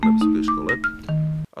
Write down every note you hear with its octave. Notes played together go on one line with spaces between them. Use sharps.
A3
D#4
D6
A#6
F6
D#3